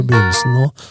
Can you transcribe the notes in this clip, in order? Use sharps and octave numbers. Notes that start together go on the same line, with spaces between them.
F#4 A#4 A6
A#3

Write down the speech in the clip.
og begynnelsen nå